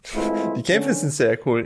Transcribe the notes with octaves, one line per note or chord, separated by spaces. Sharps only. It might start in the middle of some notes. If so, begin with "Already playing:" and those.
E3 G#3 A3 C4 E4 F4
D3 C#4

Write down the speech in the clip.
Die Kämpfe sind sehr cool.